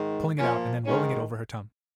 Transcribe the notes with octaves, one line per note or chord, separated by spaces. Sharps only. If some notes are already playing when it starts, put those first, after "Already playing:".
Already playing: G#2 D#3
A#2 F3 C#4
G#2 D#3 C#4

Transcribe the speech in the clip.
pulling it out and then rolling it over her tongue.